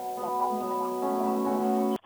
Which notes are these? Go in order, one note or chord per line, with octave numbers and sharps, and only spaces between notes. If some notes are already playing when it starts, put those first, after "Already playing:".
Already playing: B2 F#3
B3
B2 F#3 B3
A3 C#4
B3 E4
A2 F#3 C#4 F#4